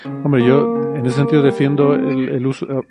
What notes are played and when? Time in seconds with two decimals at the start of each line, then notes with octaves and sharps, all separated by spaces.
0.05 C#3
0.40 A#3
0.75 C#3
1.11 A#3
1.45 G3
1.81 C4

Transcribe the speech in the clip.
Hombre, yo en ese sentido defiendo el, el uso.